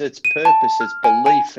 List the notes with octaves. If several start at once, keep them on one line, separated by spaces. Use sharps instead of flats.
D#7
A5
F6
G#5
G#5